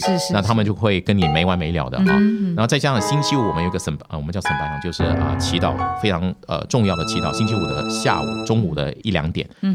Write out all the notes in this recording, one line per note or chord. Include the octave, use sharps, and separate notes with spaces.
A#4 C#5 E5 F#5 A5
A#4 F#5 G5
G4 F#6 G6 A#6
D#4 G#4 A4 C5 G#5 B5
G#5 B5 F#6 G#6 D7
F#1 E2 C3 D5
F#5 C#6
A2 E6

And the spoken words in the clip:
是是，那他们就会跟你没完没了的哈。然后再加上星期五，我们有个神啊，我们叫神班长，就是啊，祈祷非常呃重要的祈祷。星期五的下午、中午的一两点，